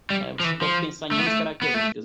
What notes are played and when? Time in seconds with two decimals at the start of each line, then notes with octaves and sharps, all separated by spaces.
0.10 G3
0.40 F3
0.44 E3
0.62 F3
1.11 A3
1.19 B3
1.26 A3
1.62 B3
1.74 A3